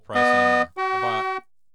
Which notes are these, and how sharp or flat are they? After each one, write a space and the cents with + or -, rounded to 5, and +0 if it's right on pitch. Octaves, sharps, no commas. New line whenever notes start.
B3 +0 D#5 -35 D#6 +0
F#4 +35 G5 -45